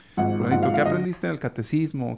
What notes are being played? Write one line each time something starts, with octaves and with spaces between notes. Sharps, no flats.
G#1 G#2 F3 F#5
G#1 G#2 F3 F#5
F5
F5
D3 F#3 D#5